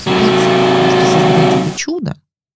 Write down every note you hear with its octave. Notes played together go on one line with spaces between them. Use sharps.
C3 F#3